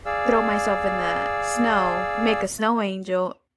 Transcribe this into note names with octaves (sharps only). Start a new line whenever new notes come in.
G#4 D5 F5 E6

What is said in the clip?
throw myself in the snow, make a snow angel,